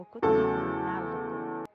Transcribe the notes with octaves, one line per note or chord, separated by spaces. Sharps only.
E2 C#3 F#3 A3 A4